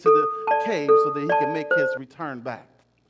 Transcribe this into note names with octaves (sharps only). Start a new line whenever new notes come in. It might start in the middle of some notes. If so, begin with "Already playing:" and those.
A4
D5 A5
A4
D5 A5
C5